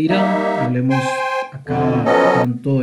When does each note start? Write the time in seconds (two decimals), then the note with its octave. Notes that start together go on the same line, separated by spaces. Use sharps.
0.09 G3 A#3 D#4 E5
0.90 C5 G5 G#5 C6
1.67 F2 D3
2.05 F3 F#3 B3 C#4 A4 D#5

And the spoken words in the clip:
Irán. Hablemos acá tanto